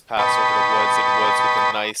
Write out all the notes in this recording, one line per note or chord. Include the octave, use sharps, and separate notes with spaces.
B4 D#5 G5 A5 B5 C#6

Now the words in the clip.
pass over to Woods, and Woods with a nice